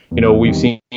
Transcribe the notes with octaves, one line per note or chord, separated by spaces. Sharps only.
E2
C3 D#3 G3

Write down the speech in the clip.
you know, we've seen